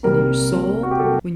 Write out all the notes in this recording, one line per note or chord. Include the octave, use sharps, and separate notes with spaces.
C3 G3 A#3 A#4
C3 G3 A#3
F#4
G4
C3 G3 A#3 A4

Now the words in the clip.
and in your soul when